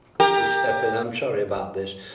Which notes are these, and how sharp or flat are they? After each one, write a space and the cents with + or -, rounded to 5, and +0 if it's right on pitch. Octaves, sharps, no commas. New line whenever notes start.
G4 +20 A#4 +0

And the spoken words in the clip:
to step in, I'm sorry about this,